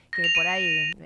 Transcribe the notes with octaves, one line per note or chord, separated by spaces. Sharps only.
A#6
F7
D#7